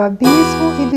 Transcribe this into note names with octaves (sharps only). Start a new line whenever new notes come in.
E2 F#4 G#5 B5 D6